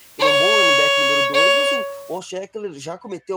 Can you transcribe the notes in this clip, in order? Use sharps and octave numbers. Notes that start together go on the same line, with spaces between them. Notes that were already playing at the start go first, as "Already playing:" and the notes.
C#5
C#5